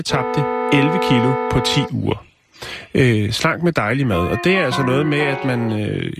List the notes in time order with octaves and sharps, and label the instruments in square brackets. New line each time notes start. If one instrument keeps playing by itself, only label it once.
[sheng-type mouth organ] B3 A4
[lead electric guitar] F4 [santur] D#5 C6
[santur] G5 C#6
[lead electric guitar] F#2 [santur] F3 F4 B4
[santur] F#3 G5 G#5 [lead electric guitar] G#4 C#5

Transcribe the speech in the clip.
tabte 11 kilo på 10 uger. Øh, slank med dejlig mad. Og det er altså noget med, at man, øh,